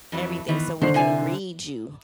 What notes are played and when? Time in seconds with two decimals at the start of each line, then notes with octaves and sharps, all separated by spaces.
0.12 F2 E3 F#3
0.48 D#3 E3 B3
0.81 D3 D#3 C5 C7
0.94 C3 E4 G#5